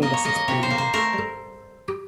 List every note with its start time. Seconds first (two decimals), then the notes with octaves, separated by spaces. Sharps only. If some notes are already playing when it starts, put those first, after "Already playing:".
0.02 A#3 D#5
0.14 C#5
0.25 A#3 D#5
0.36 D#5
0.48 C3 C#5
0.63 C5
0.70 A#3
0.78 C5
0.93 A3 A#4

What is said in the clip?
en las estrellas